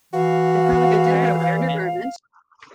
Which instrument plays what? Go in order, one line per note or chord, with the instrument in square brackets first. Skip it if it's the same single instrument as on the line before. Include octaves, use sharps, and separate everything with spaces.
[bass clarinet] E3 [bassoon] F#4 [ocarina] F5